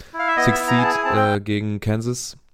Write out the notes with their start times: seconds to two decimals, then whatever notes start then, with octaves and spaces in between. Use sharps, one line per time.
0.14 E4
0.19 F5
0.28 E5
0.36 B3 D#5
0.52 E5
0.59 E4
0.68 A#5
0.78 G#5
0.83 G#4 A5
0.94 G#5
1.05 C4 A5
1.17 G5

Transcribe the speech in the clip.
Six Seed äh, gegen Kansas,